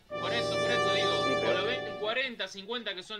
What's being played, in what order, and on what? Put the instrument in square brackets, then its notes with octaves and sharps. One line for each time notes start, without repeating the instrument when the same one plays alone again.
[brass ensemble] A#1 E2 F#4 G4 D5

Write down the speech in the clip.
por eso, por eso digo, Sí, pero- o lo ven en 40, 50, que son